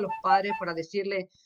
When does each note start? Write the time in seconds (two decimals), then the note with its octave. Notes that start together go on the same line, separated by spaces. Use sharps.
0.09 A5
0.29 G5
0.50 A5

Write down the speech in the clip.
los padres para decirle